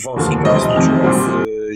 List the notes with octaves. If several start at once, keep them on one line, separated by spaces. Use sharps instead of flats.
F1 D#2 D3 F3 A#3
F1 F2 C3 G3 C4 D#5
F2 C3 D#3
A#1 A#2 G3 C4